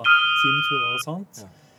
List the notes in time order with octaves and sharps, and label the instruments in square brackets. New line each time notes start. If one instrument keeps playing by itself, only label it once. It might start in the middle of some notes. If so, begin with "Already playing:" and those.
[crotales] D#6 F6 D#7 G7